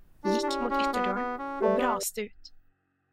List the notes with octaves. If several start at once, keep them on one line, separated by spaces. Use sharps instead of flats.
D4 E4 G4 D5
D4
C#4
C#4
B3
B3
C#4
A3 G4 B4 D5
B3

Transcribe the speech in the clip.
gikk mot ytterdøren og braste ut.